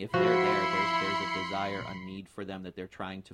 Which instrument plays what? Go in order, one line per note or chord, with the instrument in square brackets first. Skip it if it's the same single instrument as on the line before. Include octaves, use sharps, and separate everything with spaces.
[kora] F3 [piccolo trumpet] E4 [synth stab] F#4 [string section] B5 C6 C#7